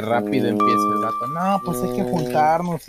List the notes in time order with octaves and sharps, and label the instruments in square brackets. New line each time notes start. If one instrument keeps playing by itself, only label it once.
[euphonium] G#2
[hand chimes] D6
[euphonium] B2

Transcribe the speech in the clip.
rápido empieza el vato. No, pues hay que juntarnos